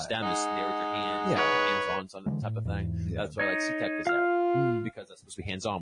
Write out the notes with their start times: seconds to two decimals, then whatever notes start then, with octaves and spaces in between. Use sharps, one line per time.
0.22 G#3 D#4 F#5
1.36 B4 C#5
2.26 D3 E3 F3 G#3
2.42 A2
2.65 E2 G#2 E3
3.39 D#4 C#5
4.07 F4 F5 F6